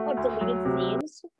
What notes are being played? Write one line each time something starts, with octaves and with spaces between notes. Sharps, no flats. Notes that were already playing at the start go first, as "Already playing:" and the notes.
Already playing: A3 F#4
D2
F#3
C3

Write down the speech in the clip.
of deleted scenes